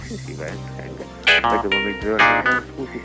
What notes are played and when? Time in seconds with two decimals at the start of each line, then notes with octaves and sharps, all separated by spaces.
1.27 G#4 B4 D5 E5 F#5 G5
1.44 A#2
1.72 A#4
2.19 A#2 D4 D#4 G#4
2.46 B3